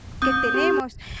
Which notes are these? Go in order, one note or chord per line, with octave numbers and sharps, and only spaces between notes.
C4 D#6 G6
G4